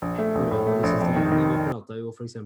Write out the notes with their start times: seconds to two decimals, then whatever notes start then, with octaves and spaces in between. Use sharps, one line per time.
0.02 A#1
0.18 A3
0.35 A#1
0.51 A2
0.67 A3
0.83 A#1
1.00 F2
1.16 D#3
1.32 D#3